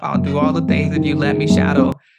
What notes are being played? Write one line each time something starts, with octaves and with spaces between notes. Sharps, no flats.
F#2
C4
F#2
D#3
G#3
F#2
C4